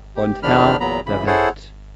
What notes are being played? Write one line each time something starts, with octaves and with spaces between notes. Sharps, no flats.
G4
E2 D#3 F3 D4 B5 F6
E2 A#2 F#3 B3 A#5 B5
F#2 C#3 E3 B5
E4 G#4 A4 C5 C#5 F#5